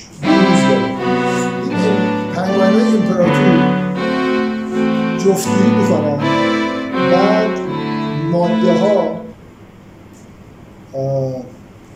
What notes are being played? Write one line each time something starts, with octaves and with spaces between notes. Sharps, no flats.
G3 C4 E4 G4
C3 F#3 B3 F#4
A2 F#3 B3 D4
A3 C4 G4 D5
D3 F#3 B3
A3 C4 F#4
E3 A3 C4 F#4
A2 F#3 B3 D4
A3 C4 E4 B4 D5
F#3 C4 F#4
D3 A3 E4
A3 E4 B4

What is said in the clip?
بروز داره. این پنگوان های امپراتور جفتگیری می‌کنن بعد ماده ها